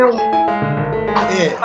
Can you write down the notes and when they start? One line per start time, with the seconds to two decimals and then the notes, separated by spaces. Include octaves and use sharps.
0.18 A3 G#5
0.33 E4 G#5
0.48 G#3 F5
0.62 D3
0.77 G#1
0.93 A3
1.08 G#3
1.21 G#3 F5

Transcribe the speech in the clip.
É,